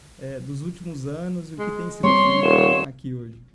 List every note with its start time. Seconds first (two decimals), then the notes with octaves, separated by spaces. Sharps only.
1.59 G#3
2.04 G3 A3 C4 C#5 C6
2.43 D#1 E7